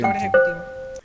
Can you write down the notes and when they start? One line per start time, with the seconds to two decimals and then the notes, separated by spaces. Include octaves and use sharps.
0.04 G5
0.34 C5